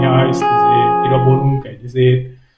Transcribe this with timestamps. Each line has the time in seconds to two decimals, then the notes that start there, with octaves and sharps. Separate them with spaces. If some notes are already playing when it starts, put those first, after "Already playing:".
Already playing: F3 A#3 C#4
0.42 G#4